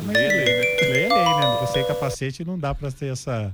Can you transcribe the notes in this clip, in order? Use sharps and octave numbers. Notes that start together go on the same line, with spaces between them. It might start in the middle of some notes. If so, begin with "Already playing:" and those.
D5 A6
B6
B4 C7
D7
B4 C7
C7
F5 D6
B5
D5
B4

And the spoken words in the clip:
Mas lei é lei, né? Lei é lei, né? Você capacete não dá para ter essa.